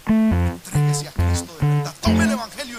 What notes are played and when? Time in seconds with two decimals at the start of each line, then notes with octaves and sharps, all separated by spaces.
0.09 A3
0.31 F2
0.75 D3
1.18 F2
1.62 D3
2.06 F2 A3